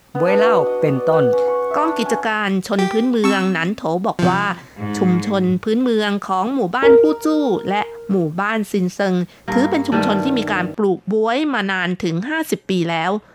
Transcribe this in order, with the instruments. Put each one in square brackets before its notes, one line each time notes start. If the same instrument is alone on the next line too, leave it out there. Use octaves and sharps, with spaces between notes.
[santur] B3
D4
F#4
D#5
B3
D5
F#5
C#4
C#6
E5
D4
C#4
[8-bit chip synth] G4
[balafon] C4 [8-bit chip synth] C#6 E6
[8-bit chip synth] C3 F3
[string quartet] G#2
[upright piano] A#4
[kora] G2 A#3
D#3 E3 G3 D4